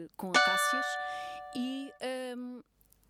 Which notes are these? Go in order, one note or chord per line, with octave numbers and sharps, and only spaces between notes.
D5 F#5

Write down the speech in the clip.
com acácias e um,